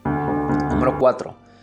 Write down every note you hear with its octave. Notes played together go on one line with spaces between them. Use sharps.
D2
D2
D2
D2